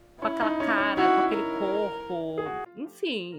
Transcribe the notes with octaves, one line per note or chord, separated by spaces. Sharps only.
C#4 E4
D#4
C#4
C#4
E4 F#4
A#4
G#4
F#4